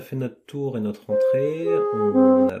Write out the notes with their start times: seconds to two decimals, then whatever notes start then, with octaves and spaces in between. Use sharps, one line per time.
1.10 C5
1.64 G#4
2.13 C4